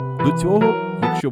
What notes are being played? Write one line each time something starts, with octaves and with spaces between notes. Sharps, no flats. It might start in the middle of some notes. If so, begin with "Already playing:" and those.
Already playing: C3 B4 B5
E3 B4 B5
F#3 A#4 A#5
B3 A4 A5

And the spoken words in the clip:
до цього, якщо